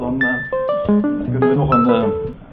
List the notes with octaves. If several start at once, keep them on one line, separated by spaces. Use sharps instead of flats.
A6
C5
D5
G#3
D4
B2
G#4
D3
E6
B4
A4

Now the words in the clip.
dan, uh, kunnen we nog een, uh,